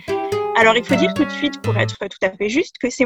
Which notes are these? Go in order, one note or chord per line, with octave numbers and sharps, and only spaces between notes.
E4 G4
G#4
F3
F#3 D5 E5
C#4
A2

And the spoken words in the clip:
Alors, il faut dire tout de suite, pour être tout à fait juste, que c'est